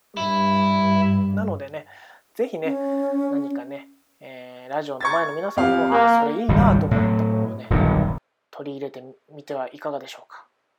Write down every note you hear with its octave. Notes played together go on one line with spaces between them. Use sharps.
G2 E4
C#4
C#6 G#6 A6
F2 G4 F5
A#3 F#6
G#1 C#2 C#3 G3
A2 F#3
D#1 B1 G2 D3